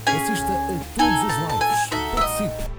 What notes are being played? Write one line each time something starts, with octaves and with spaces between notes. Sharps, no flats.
C#4 G#4 G#5
D#4 A4 G#5
A5
A5
G#5
D#4 F#4 A4 E5
E5
D#5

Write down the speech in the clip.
Assista a todos os lives. Participe